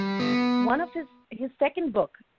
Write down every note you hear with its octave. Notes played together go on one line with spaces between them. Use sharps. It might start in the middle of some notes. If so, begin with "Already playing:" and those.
Already playing: G3
B3